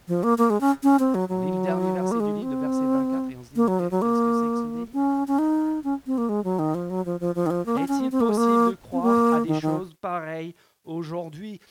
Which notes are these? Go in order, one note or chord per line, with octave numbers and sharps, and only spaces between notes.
F3
A#3
A#3
G#3
C#4
C#4
C4
F#3
F#3
A#3
G#3
C4
A#3
F#3
F3
F#3
A#3
C#4
C#4
D#4
C#4
C4
A#3
G#3
F#3
D#3
F3
F#3
F3
F3
F3
D#3
F3
A#3
C#4
C#4
C4
C4
A#3
G#3
A#3
C4
A#3
D#3
D#3